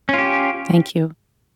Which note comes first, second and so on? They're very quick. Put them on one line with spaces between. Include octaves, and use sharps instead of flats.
C#4 F4 G4